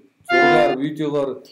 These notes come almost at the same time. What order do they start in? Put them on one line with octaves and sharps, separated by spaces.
F5 F4 B3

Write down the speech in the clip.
зургаар видеогоор